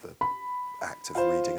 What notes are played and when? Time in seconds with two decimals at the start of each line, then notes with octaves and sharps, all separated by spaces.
0.21 B5
1.15 F4 C5